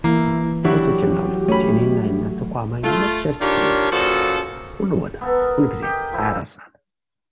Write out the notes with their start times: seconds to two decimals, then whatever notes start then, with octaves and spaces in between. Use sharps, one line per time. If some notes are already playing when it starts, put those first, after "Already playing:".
0.04 E3 A#3 E4
0.64 F#3 G3 D4 E4 F#4 G4
1.49 A3 C#4 B5
2.83 A3 F4
3.41 D#3 D4 F4 G4 C#5
3.91 A#2 C#3 F3 F#4 A4
5.21 B3 A4 A#5
5.39 A#4
5.82 G4 D#5
6.13 F3 E4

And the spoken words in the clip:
እህቶችና ወንድሞች እኔና እናንተ እኮ አማኝነት church ስንሄድ ብቻ አይደለም። ሁሉ ቦታ ሁልጊዜ ነው። ሀያ አራት ሰዓት